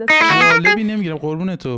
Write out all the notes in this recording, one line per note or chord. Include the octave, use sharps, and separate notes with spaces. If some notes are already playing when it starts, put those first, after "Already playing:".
D#4
E4
F#4
G#4
A#4
G#4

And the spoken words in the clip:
جالبی نمی‌گیرم. قربون تو.